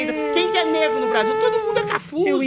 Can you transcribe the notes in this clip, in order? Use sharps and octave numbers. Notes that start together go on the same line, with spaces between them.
A4
G#4